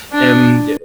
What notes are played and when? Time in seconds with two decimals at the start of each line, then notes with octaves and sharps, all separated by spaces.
0.13 D4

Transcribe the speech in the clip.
Ähm,